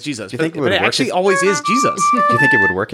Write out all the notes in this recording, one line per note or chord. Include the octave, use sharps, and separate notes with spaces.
C#5
D4
D6
D6
D5
A5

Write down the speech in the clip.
Jesus. you but think it but would it work actually if- always is Jesus. Do you think it would work